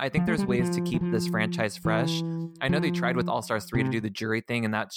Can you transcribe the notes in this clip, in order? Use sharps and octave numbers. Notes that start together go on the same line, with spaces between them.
F3
A3
G3
G3
F3
E3
F3
E3
F3
C3